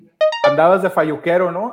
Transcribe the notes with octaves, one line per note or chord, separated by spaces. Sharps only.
D#5
A#5
D5